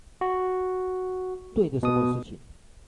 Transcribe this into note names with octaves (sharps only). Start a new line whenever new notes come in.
F#4
B2 D#6